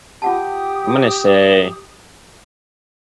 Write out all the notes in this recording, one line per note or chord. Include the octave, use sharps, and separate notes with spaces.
F4 G4 F#5 A5 D#6